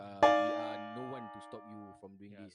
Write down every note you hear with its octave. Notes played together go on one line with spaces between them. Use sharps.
D#4 D5 F5 G#5